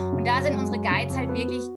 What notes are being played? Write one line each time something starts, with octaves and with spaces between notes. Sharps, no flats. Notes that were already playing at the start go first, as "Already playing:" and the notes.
Already playing: F#2
C#3
F#2
G#3
F#2
C#3
F2
B3
F#4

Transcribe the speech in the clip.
Und da sind unsere Guides halt wirklich